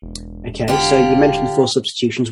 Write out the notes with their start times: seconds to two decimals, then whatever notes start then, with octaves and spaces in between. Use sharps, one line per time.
0.02 E1
0.68 D3 F4 G4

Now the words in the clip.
Okay, so you mentioned the four substitutions.